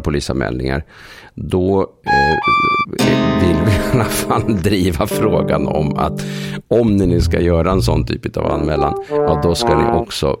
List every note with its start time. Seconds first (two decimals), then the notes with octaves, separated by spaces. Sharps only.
2.08 G#5
2.44 D6
2.99 C3 G#3 A3 D#4
5.11 D3 G3
6.88 G2
7.04 A#2
7.19 E2
7.71 A#1
8.42 E2
8.74 G4
9.11 D3
9.60 A#2